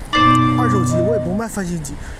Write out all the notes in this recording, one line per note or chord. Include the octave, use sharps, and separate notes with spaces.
F#2 B2 D#4 C5 D5
D#5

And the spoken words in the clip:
二手机，我也不卖翻新机，